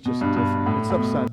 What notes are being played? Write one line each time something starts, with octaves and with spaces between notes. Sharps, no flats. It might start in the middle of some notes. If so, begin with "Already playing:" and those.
B2
G2
G2
A2
A2
B2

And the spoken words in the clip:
just different. It's upside